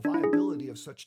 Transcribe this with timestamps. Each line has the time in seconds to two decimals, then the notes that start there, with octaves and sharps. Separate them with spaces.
0.05 D4
0.14 E4
0.24 G#4
0.33 D4